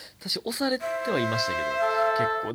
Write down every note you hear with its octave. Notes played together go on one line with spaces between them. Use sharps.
C5 E5
A4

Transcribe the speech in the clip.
私押されてはいましたけど、結構。